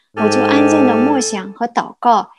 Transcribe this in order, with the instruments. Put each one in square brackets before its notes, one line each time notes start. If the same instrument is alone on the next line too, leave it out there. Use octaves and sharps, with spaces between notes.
[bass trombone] G#2 [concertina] G4 G#5 F6 [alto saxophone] A4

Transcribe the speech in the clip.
我就安静的默想和祷告。